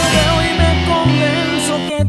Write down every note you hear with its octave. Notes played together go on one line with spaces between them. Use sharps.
F2 F#3 F#5
D4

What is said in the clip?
veo y me convenzo que